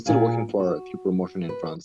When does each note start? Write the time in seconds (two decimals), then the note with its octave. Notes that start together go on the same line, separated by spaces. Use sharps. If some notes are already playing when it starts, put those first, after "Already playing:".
0.06 A#2 G#4 F5
0.60 F#4
1.49 B4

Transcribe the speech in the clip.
still working for a few promotion in France